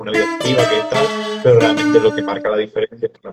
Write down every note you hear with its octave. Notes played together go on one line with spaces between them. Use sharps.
E4
A4 D5
D#4 D5 E5
G#3
D4
D4